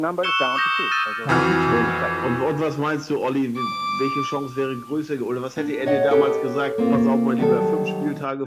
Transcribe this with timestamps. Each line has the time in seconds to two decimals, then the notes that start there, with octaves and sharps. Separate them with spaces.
0.23 C#6 E6 F#6 C#7 E7 G7
0.55 D6 D#6 G6 A#6
0.91 E6 F6 A6 D#7
1.29 F2 E3 F#4 F6
3.56 D6
5.57 D4
5.86 C#5 D#5 F#5
6.11 G4 A4 B4
6.78 A#3 C4 F4
7.39 D#3 F#3 G3 A4